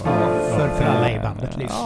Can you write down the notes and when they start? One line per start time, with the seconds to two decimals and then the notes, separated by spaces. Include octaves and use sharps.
0.05 F3 A3 D4 F4
0.83 F3 A3 D4 F4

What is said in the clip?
Ja, För, för alla i bandet liksom.